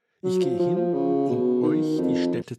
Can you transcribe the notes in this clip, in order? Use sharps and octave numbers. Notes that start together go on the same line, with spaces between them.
F#3
F3
F3
F3
C#3
B2
D#3
F2